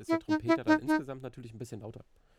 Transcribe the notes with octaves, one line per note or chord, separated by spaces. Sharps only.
E4
D#4
E4
D#4
D#4